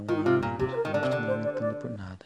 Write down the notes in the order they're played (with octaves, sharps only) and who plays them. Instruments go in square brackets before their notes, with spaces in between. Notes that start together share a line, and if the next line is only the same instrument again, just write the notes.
[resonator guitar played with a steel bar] D#3 [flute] F4
[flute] D#4
[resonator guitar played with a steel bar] C3 [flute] F4
[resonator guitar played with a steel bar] A#2
[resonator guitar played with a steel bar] C3 [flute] G4
[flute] C5
A#4
[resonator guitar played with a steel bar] D#3
[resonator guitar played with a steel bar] D3 [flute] D5
[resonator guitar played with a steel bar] C3
[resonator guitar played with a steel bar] D3 [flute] D5
[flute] C5
D5
C5
D5